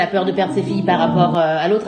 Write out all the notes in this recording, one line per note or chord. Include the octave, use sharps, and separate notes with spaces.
C4
C#4
D4
C3 D#4
F3 E4
A#3 D4
D#3